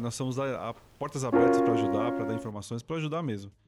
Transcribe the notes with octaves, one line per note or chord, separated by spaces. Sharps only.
C#4 F4 F#4 A#4 C#5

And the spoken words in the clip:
Nós estamos a, a portas abertas para ajudar, para dar informações, para ajudar mesmo.